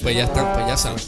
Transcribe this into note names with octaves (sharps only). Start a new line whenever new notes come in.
G#2
F#3
D3
C#3
G3